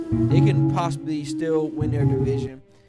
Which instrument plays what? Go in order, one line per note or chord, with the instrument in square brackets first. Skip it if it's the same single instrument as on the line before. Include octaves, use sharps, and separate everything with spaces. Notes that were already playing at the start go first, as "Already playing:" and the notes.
Already playing: [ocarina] E4
[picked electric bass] A#2 A#3
C#3 C#4
[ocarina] D#4
E4
E4
D#4
[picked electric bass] B2 B3
[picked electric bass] C#3 C#4 [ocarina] G4
[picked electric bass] B2 B3 [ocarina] G#4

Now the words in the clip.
they can possibly still win their division.